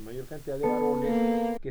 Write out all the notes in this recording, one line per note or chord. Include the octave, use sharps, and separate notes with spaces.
B3 A4 C#7
A#3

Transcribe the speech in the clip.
mayor cantidad de varones que